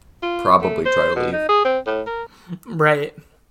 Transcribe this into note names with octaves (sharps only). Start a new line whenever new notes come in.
F4
A3
C5
B2
D#4
G#4
C4
A2
A#4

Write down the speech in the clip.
probably try to leave. Right.